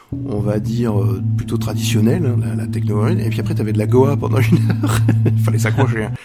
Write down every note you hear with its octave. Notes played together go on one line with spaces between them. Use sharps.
B2 C#4
B2
G3
G#3
B2 A3
A#3
A2 B3
A2
A2
A#3
A2 B3
A2
A#3
A2
A2 A#3
A2
A2
A2 G#3
G3
A2
G#3
A2
A3
A3
A2 A#3
B3
A2
C4
A2
C#4
A2 B3
A2
A2
B2 A#3
B2 A3
B2 B3